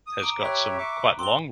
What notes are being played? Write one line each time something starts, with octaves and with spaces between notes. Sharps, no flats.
D#6
A#5 D6 D7
G4 C#5 E5 B5 F#6
E5 C#6 D6
C4 C6 G7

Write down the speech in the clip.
has got some quite long